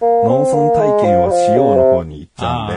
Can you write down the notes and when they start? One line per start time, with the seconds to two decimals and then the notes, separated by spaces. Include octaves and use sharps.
0.02 A#3
0.28 C4
0.54 A#3
0.80 G#3
1.05 F3
1.25 G3
1.31 F3
1.56 C#3
1.77 C3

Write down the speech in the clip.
農村体験をしようの方に行っちゃうんで。